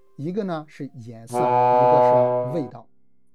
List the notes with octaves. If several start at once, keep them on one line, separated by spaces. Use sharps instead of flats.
B2